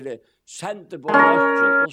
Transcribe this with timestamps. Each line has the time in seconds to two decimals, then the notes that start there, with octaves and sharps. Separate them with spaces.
1.08 G#3
1.14 C#4
1.19 A#4